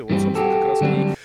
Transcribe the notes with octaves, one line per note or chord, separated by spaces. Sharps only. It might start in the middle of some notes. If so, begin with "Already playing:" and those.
G2 E3 G3 C4
F#4 G4 A4
D3 F#3 G3 C4 D4